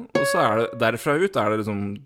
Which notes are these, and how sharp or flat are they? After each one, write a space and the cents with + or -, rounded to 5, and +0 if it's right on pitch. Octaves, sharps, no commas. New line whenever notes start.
C#5 +10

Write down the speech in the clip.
Og så er det derfra ut er det liksom